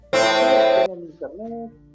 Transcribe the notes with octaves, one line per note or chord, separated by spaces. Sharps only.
A2 C4